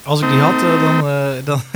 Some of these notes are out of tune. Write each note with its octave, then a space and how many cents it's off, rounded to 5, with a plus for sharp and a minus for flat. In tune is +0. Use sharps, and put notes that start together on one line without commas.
A3 +25 C4 -20 D#4 +25